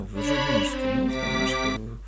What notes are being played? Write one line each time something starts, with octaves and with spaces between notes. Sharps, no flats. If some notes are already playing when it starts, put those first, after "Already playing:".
D4 C#5 B5
C4
C3 D6 B6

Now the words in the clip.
вожу юношеские. Ну, в основном наших вожу,